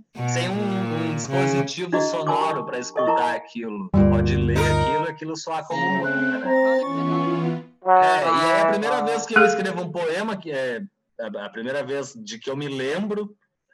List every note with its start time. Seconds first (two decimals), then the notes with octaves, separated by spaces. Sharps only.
0.16 B2
0.53 A#2
1.29 C#3
1.92 D4 E4 F#4 G#4 D#5
2.27 A#4 G#5 A5 C6 D6
2.41 G4 C#6
2.96 A4 D#5 C#6
3.07 E4 A#4 A5 A#5 D6
3.94 G1 D2 A#2 G3
4.56 D#4 A#4
5.72 C#3 A3 C4 A#5
6.04 F#6
6.45 C4 A#5 A6
6.82 E3 B3 C#4 F4 C#6
7.85 F#3
8.22 E3
8.81 D3
9.36 A3 G#4 A4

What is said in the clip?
sem um, um, dispositivo sonoro para escutar aquilo. Tu pode ler aquilo e aquilo soar como música, né? Olha que legal. É, e aí a primeira vez que eu escrevo um poema, que é a primeira vez de que eu me lembro,